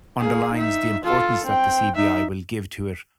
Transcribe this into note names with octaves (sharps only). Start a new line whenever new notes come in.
A#3 G#4
D#4 E5
F4 A4
C4 G5
D#4 E5